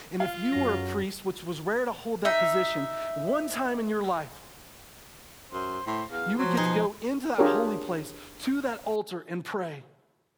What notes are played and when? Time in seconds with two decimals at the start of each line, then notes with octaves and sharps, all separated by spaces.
0.20 F4 F5
0.53 F#2 F#3 A#6
2.25 D#4 E5
5.53 F#2 C5
5.87 A2 C5
6.11 E2 F5
6.38 F3 F#3 C5
6.57 B2 D#4 G#4
7.38 D4 F4 G4 G#4 A#4 C#5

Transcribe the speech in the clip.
And if you were a priest, which was rare to hold that position, one time in your life, you would get to go into that holy place, to that altar, and pray.